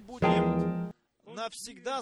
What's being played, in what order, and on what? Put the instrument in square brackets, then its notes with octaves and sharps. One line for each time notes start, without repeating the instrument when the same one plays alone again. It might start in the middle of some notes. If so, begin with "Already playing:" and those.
[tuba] E2 [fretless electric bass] F3 [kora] G#3 G#4 F5 [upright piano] A#4 G5 A5